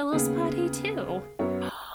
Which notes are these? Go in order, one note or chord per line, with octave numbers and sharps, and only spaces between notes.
D#2 C#3 B3 G#4
F#2 F#3 B3 C#5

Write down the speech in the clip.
a little spa day too.